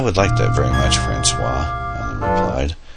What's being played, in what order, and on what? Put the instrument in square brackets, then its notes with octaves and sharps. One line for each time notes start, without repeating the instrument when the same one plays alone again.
[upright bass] D#1 D#4 [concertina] F5 [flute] D6
[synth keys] C2 G#6
[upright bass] F#2 F#3 [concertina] D4 F4 A4 [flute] B4